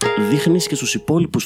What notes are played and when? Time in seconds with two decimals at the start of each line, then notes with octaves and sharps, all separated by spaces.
0.02 G#4 A#4 F5